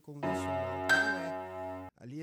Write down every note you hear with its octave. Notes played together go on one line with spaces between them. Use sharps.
F#2
G6